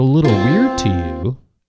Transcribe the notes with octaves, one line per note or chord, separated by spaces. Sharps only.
C4 F4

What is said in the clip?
a little weird to you